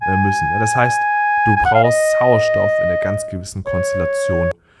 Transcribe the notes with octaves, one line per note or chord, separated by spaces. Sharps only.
G#5
G#5
F#5
F5
D#5
C#5